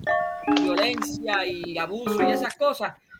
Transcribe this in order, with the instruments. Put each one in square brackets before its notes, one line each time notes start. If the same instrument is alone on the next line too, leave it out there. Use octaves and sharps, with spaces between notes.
[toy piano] D#5 F5 C#6
[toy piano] D4 [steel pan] G#4
[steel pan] G#3 [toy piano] A4
[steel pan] C4 C#4 F#4